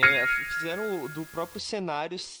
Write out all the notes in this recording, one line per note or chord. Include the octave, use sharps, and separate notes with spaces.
F6 G#6 A#6 C7 C#7 D#7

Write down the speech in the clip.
É, fizeram do próprio cenário